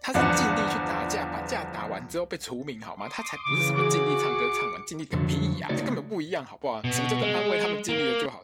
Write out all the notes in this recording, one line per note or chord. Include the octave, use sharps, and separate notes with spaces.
G1 E2 F3 D4 D5 F#5
C6 D6 D#6
C#3 E3 D6
F#4 G#4 D6
C#7
F2 D3 F#3
C#3 A3 D#4 F#4 C#5 D5
B2
G#3
A#3